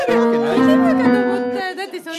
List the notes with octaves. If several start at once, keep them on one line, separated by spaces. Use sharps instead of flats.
A#3
C4
B3